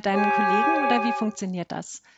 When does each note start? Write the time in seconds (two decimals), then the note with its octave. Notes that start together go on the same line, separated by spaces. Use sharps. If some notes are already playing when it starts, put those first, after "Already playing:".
0.12 G4 C#5 G#5 D6